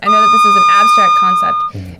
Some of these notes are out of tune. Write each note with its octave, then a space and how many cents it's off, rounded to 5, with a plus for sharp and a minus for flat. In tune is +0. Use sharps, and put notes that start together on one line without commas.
D#6 -35